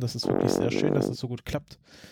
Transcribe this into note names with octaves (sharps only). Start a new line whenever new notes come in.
F#1
G1